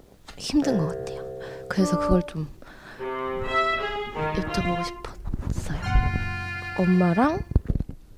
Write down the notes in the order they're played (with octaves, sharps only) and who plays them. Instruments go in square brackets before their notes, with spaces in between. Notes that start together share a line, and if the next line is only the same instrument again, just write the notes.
[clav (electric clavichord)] C2
[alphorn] D4
[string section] C3
E5
G#4
D#3
F4
[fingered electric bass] F#2 A#2 C#3 [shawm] F4 [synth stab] F#5 C6 F6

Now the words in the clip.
힘든 것 같아요. 그래서 그걸 좀 여쭤보고 싶었어요. 엄마랑